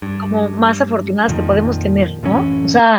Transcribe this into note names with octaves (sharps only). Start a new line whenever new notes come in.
G2
F2 A#2 D#3 F3
F#2 A2 E3 C#4